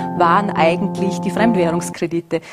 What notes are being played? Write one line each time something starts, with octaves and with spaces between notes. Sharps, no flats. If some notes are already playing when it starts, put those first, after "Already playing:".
Already playing: C3 F3 G5 A5
F3
F3
F3
F3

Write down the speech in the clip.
waren eigentlich die Fremdwährungskredite.